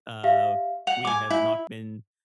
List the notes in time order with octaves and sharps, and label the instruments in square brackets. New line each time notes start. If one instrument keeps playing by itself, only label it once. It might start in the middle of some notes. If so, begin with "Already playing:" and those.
[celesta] G4 E5 F5
[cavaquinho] F#5 [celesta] F7
[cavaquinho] G#5 D6
E4